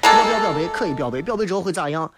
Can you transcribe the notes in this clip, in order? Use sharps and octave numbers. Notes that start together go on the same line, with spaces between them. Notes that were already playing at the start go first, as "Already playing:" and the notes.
G#3 A#3 A4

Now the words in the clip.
要不要表白？可以表白，表白之后会咋样？